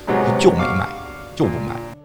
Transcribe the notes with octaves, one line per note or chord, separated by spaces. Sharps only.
G#2 C3 F#3 G#3 B3 D#4
F#4 F5 D6
A#2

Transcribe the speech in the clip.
他就没卖，就不卖。